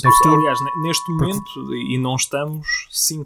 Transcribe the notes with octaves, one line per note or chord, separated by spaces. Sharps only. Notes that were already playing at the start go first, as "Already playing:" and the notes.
B5 C#6 A6